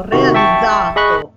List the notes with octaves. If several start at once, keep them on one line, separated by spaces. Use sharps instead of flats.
C3 D#3 F#4
E5 G5 A5 C#6
G#4 D#5 B5 C#6 F#6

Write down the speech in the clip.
realizzato